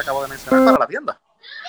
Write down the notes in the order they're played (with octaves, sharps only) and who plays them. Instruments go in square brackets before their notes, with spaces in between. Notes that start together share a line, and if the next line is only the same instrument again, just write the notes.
[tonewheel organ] C4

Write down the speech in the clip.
acabo de mencionar para la tienda.